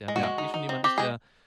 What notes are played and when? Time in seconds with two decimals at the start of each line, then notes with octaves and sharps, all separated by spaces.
0.08 G#3
0.16 F#4
0.23 G#3
0.38 D#4
0.54 D#4
0.69 C4
0.84 C4 G4
0.98 G#3 G#4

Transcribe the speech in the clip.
Ja, wenn man eh schon jemand ist, der